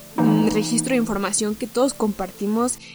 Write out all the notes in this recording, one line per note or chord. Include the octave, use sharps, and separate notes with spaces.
E3 A#3 D#4